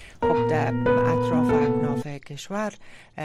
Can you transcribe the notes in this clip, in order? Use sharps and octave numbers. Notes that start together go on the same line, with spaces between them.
B3 A#4
A#2
A#2
B3
B3 B4
A#2
A#2
B3
A#3 A4
C3
A#3